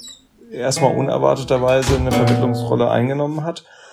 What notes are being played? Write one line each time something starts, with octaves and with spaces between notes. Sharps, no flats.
E3
G#5
A#2 A#3 B3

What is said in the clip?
erstmal unerwarteterweise eine Vermittlungsrolle eingenommen hat.